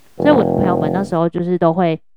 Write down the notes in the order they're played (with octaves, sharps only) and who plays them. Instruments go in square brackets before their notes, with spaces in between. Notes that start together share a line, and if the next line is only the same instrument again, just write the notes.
[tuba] F1